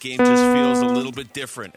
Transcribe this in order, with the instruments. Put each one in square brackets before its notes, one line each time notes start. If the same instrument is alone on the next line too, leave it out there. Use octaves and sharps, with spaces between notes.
[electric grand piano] B3